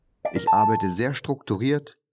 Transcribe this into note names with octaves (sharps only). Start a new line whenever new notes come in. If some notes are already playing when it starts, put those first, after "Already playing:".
D5
A#4
A5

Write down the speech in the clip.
Ich arbeite sehr strukturiert,